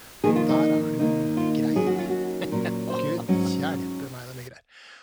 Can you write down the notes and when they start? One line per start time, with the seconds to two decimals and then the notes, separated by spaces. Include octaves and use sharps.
0.24 F2 D#3 A#3 G#4
0.36 F4
0.49 D#4
0.99 D#2 D#3 A#3 D#4
1.37 F4
1.75 D#2 D#3 F#3 C#4 G#4
1.86 F#4
1.98 F4
2.09 F#4
2.51 A#2 F#3 C#4 A#4
2.90 C5
3.28 G#2 F#3 C#4